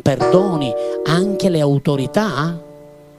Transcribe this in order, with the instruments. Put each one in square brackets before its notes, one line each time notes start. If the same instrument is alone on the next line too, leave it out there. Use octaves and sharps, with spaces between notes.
[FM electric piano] E4 F#4 A#4 D5